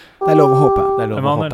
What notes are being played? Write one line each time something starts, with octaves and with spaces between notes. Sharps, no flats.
G4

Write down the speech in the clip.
Det er lov å håpe. Det er lov å håpe.